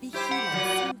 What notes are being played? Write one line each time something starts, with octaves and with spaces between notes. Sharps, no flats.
E4 G4 C5
F#5
D#2 A#2 F#3